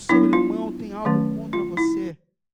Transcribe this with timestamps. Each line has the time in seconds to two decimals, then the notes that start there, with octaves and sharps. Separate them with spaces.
0.09 F#3 B3 D4 E4
0.33 F4
1.05 D#3 F#3 A3 C#4
1.53 F4
1.77 E4